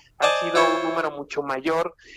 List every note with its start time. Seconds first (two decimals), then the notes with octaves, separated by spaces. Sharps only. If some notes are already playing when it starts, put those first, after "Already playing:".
0.22 C5 D5 D#5 G#5 A5
0.55 E4 F4 C5 C#5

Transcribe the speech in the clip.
ha sido un número mucho mayor